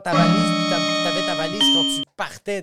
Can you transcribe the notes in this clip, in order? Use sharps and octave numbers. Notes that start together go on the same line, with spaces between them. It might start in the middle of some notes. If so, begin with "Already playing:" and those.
E3 F3 G#3 D4 D#5 C#6 E6
C#4 G7